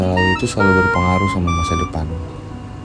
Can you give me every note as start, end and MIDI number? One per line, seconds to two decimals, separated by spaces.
0.17 0.35 82
0.36 0.51 88
0.59 0.94 70
0.94 1.34 84
1.47 1.84 86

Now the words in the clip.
lalu itu selalu berpengaruh sama masa depan.